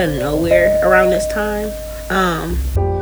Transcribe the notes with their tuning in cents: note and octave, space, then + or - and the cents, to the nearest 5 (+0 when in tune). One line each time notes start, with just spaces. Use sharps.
D#5 -10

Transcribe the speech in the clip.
of nowhere around this time. Um,